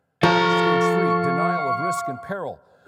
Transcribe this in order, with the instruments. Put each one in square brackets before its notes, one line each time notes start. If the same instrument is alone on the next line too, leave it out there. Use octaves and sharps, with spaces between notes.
[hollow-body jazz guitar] F3 [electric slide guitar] A4 A#5 [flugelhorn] F5 [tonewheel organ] C#6